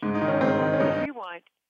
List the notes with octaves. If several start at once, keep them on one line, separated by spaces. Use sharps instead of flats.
G#2
D#4
D#3
C#4
G#2 C4
D#3
C#4
G2 D#4